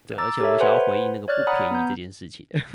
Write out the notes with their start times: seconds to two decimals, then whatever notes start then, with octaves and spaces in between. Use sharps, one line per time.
0.18 A#5 D6 E6 A6
0.40 G4 A4 A#4 C#5 E5
0.61 B4 C5 F#5 G#5 B5 C6
1.28 C#5 D5 F6 F#6 A6
1.47 F#5 G#5 A#5 B5 D#6
1.71 B3 A#5 G6